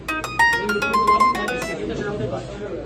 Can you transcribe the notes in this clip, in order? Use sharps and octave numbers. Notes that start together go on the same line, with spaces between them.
D#4
D#6
A#5
A#4
F6
C#4
C6
C6
C6
F#4
B3
E5